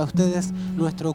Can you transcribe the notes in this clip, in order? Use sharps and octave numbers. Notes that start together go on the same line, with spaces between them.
F3
F#3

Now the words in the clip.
a ustedes nuestro